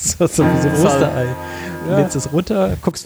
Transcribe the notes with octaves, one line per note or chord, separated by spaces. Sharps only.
F2 D#3 F3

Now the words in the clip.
So, so wie so ein Das halt- Osterei. Du Ja. lädst es runter, guckst,